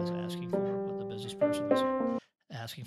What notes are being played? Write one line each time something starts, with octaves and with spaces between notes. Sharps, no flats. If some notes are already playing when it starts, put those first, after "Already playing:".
Already playing: F3
G3
D4
C4
A#3